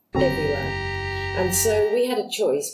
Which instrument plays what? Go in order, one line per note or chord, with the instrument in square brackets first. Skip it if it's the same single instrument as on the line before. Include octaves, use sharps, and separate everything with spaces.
[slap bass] F#1 E2 [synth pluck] D3 C4 F#4 [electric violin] G4 A#5